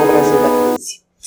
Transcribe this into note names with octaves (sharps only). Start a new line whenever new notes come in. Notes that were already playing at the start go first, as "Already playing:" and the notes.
Already playing: B3 D#4 G#4
B3